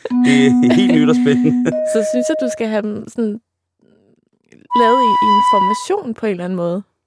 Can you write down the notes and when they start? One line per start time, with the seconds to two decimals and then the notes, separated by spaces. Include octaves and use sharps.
0.11 B3
1.72 D#5
4.72 B5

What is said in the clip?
det er helt nyt og spændende. Så synes jeg, du skal have dem sådan lavet i, i en formation på en eller anden måde.